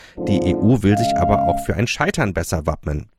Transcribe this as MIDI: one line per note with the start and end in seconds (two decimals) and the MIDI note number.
0.18 0.71 41
0.18 0.71 44
0.18 0.71 50
0.18 0.71 53
0.93 1.61 49
0.93 1.61 56
0.93 1.61 75
0.93 1.61 77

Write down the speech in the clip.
Die EU will sich aber auch für ein Scheitern besser wappnen.